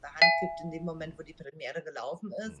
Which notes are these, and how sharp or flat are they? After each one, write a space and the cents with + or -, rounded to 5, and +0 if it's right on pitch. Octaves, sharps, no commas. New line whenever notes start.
E5 +25 G#5 -5